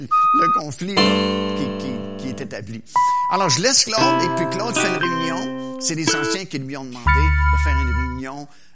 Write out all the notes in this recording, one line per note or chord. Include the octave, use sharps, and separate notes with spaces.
D#6
G2 A3 C6
B5
C3 E4
D#4 F#4 G4
C4 C6 G6
E4 A4 F#6
D2 B5 F6 A6 C#7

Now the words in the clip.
le, conflit là, qui, qui, qui, est établi. Alors, je laisse Claude, et puis Claude fait une réunion. C'est les anciens qui lui ont demandé de faire une réunion